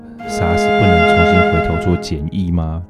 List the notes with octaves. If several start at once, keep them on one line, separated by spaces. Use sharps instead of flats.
G#3 F5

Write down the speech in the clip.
杀死，不能重新回头做检疫吗？